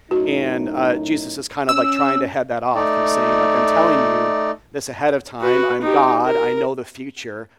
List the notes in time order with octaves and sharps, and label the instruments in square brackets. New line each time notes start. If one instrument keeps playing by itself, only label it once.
[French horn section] F#2 A2 D#4 [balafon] F#4
[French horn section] C#4 [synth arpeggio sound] E6
[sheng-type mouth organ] A3 D#4 D5
[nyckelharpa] F#4 B4
D#4 G4
A#4